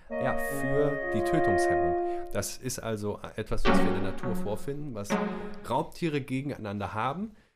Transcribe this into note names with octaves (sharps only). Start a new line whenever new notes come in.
A#3 C#5 D#5
C#3
F4
F#3 G3 A#3 C#4 F#4 G4
F#3
F#3 G#3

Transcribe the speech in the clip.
Ja, für die Tötungshemmung. Das ist also etwas, was wir in der Natur vorfinden, was Raubtiere gegeneinander haben,